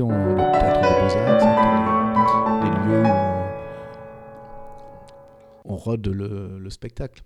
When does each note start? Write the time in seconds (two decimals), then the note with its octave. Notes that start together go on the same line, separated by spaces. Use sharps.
0.09 D3
0.24 F#3
0.38 D3 F#5
0.53 D3 E5
0.68 D3 D5
0.83 C#4 B4
0.97 C#4 C#5
1.12 C#4
1.27 A2 D5
1.42 A2 A5
1.57 A2 B5
1.72 A3
1.86 A3 C#6
2.01 A2
2.16 A2 B5
2.26 C#6
2.31 A2
2.45 A3 A5
2.61 E3
2.75 E3
2.89 C#4
3.05 C#4 G#5